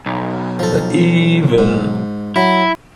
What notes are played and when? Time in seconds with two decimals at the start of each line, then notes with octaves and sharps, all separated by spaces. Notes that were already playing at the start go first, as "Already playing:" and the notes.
0.06 B1
0.59 F3 A4
1.58 G#2
2.36 F#3 E4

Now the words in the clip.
that even